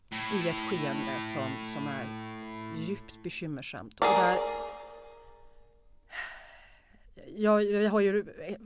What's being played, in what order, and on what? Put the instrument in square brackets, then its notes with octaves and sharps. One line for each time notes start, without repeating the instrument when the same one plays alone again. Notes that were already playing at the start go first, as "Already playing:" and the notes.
[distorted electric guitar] A2 E4
[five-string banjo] G#4 A#4 D5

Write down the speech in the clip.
i ett skeende som, som är djupt bekymmersamt. Och där jag, jag har ju,